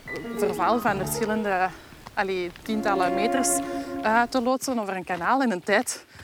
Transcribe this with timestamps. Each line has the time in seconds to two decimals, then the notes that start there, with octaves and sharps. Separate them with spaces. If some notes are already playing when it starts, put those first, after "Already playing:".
0.08 B6
0.24 A#3
0.36 G#4
0.56 A2
0.72 D#6
0.88 D2
1.03 A4
1.14 A#4
2.68 C#4 F4